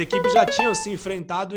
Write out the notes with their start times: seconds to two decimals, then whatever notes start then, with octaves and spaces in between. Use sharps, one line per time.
0.12 B4
0.24 B4
0.36 F5
0.47 C#5
0.59 A5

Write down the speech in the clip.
equipes já tinham se enfrentado